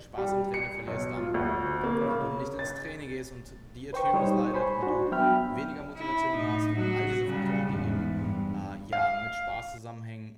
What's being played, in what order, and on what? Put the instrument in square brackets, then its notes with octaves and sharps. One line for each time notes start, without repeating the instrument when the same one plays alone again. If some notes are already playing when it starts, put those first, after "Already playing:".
[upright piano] G3
C#7
B1
F4
D2
A#3
C#3
A6
[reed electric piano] B4 C5 G5 C#6
G3 D#4 G4 C5 C#5
C5 G#5 B5 C#6
D4 F#4
F#3 B3 E5 G5 B5 F6
[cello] E4
A2 D#4
F#3 F#4
C#3 G3
E2 G#2
G2
[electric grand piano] F5